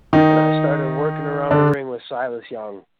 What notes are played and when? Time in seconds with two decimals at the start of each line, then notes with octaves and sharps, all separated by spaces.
0.13 D#3 D#4
1.51 D3 D4